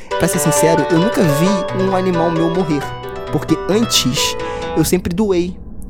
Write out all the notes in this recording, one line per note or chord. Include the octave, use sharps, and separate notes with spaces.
G3 B4
D3
D4
G3
D3 F#4
A4
B4
G3
A4
D3
C#5
G3 C#5
B2
C#5
B4
B2 C#5
G3 B4
G3 C#5
F#5
G3 E5
G5
B2 F#5
G3
E5
B2
G3 F#5
B2
E5
B2
A2 B4
E3
E3